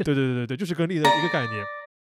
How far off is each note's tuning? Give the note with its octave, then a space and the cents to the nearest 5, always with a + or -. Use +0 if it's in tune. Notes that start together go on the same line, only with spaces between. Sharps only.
D5 +0 A#5 +0